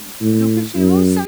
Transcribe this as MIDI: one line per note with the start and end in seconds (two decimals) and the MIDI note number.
0.22 0.62 45
0.76 1.22 42